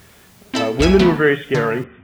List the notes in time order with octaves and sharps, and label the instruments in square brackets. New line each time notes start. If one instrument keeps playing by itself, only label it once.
[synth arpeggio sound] C4 E4 A4
A#1 E2 E5 G#5
C#3 E3 A3 B3
D3